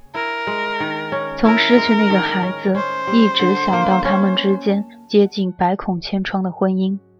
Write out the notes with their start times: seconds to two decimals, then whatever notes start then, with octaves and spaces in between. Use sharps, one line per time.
0.14 E4 A#4
0.47 G#3
0.80 D#3
1.12 C#4
1.45 E4 A#4
1.77 G#3
2.10 D#3
2.42 C#4
2.75 C#4 C5
3.07 G3
3.40 D3
3.73 A#3
4.05 C#4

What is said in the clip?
从失去那个孩子，一直想到他们之间接近百孔千疮的婚姻，